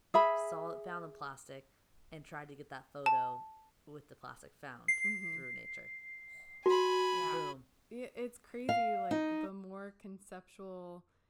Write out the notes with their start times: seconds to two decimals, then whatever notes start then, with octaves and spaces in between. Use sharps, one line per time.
0.14 G#4 E5 B5
3.06 A5
4.88 C7
6.66 F#4 G#5 B5
8.69 F5
9.11 D#4